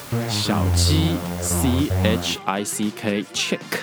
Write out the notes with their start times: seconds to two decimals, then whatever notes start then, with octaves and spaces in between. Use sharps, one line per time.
0.12 A#2
0.31 G#2
0.45 G#2
0.58 F#2
0.71 F2
1.50 F2
1.60 E2
1.70 F2
1.90 F#2
2.10 F2